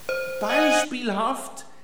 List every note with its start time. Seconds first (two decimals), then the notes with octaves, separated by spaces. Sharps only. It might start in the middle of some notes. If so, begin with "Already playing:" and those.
0.09 C5
0.49 D#5 F#5 G#5